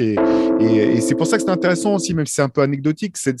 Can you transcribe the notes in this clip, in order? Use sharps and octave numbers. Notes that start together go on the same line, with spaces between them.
C4 D#4 E4 A4 C5 C#5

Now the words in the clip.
Et, et, c'est pour ça que c'est intéressant aussi, même si c'est un peu anecdotique, cette,